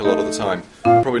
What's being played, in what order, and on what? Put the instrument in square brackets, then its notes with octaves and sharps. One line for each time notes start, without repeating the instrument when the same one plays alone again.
[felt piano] A3 D#4
[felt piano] A#2 [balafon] F4 [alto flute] F5